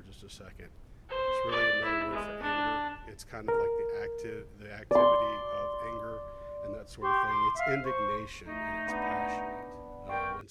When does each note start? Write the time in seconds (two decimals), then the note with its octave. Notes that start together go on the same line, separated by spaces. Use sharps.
1.09 C5
1.50 D5
1.84 E4
2.12 G#3
2.42 D4
3.48 A#4
4.91 D5 C6
7.02 G4 C6 C#6
7.27 C6 D6
7.57 E5 F5
7.84 C5 C#6
8.46 A3 D#4
8.86 B3 D4
10.09 A#4 D5 G5 C6 C#6